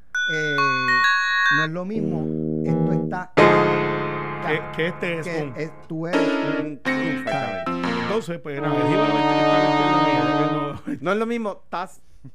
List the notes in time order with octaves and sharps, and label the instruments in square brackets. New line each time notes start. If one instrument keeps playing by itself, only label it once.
[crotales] F#6
C#6
A#6
G#6
G6
[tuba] D#2
[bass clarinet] E3
[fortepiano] D2 G#2 F3 G#4 D#5
[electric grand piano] C#4 D4 E4 A4 A#4 D#5
D2 C4 A#6 C#7
E5 G5
F3 C4 E6
F2 A#2 A#3
[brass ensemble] D3 D#4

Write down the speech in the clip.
eh, no es lo mismo, esto está... ca- que, que este es que un. es- tú eres un... Exactamente. Entonces, pues nada, el jíbaro este que está a la izquierda mía, ya que él no. No es lo mismo estás